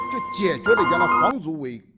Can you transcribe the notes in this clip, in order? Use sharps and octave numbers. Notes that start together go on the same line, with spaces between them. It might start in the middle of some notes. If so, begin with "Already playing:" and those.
Already playing: C6
F6
C6
C6
D#6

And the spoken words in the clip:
就解决了原来皇族委